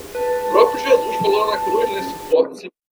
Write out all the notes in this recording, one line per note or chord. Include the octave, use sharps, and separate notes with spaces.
B4 A5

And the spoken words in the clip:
O próprio Jesus falou lá na cruz, né, se, pode,